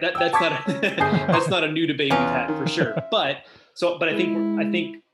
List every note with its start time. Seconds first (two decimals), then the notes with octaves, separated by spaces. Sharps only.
0.15 G5 E6
0.33 A5 C#6 D6 G#6 B6
0.66 C#4
1.00 G1 G#4 G#5 D#6 G6 C7
1.32 C5 A#5 C6 C#6
2.10 E2 B3 C#4 F4
2.48 D#3
2.86 E5
4.11 G#3 E4